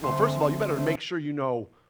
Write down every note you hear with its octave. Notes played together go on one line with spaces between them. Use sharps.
D2 D3 A3 C4 C6
D3 A3 C4